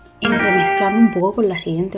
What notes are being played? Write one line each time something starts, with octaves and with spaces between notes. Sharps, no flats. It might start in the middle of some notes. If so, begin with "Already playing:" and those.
A#3
D#4
G4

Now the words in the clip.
entremezclando un poco con la siguiente.